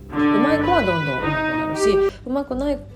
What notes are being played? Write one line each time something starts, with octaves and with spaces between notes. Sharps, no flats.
D3
B4
D#4
G4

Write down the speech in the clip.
うまい子はどんどん上手くなるしうまくない